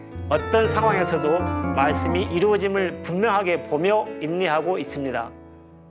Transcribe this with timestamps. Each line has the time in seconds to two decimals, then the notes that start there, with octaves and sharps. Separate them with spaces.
0.15 F2
0.32 A#4
0.39 F2 A4
0.64 D3 A#4
0.82 A4
0.89 F3
0.98 F4
1.15 F3 E4
1.40 F2 D4
1.64 F3 C#4
1.77 C#4
1.89 F2 C4
2.09 A#3